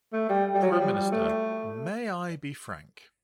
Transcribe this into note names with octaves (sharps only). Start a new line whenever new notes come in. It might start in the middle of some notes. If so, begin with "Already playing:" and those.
A3
G3
G3
F#3
F3
G3
A3